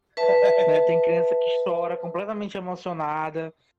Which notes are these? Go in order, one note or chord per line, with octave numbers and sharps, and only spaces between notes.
B4 E5 A5